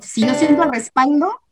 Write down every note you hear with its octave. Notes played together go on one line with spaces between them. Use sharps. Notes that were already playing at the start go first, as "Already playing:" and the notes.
C3 D4
E2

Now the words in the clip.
Si yo siento el respaldo,